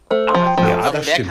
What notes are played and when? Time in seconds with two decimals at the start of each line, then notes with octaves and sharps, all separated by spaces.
0.11 A3 C5
0.28 C6
0.34 F3
0.47 G5
0.58 F3
0.64 A4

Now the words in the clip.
Aber, Ja, aber wer stimmt.